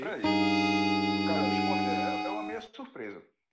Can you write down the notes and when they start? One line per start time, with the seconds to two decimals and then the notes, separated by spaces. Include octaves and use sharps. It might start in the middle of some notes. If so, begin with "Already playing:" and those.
0.24 G2 D#4 G#4 F5 D#6
1.33 F#5 D#6